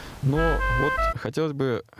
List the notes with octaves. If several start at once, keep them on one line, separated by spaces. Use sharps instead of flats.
C#3
G1 E4
C5
G#1 E5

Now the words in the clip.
но вот хотелось бы